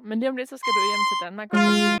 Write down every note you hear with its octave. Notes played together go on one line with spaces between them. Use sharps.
C6
G#3 F4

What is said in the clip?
men lige om lidt, så skal du hjem til Danmark og holde jul,